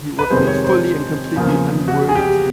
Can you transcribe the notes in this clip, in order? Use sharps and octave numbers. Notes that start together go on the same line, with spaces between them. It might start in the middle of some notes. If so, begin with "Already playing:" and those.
B4
F2 C3 D#3 G#3 C5
C#5
C5
E2 C#3 F3 A#3
F#4
G#4
G4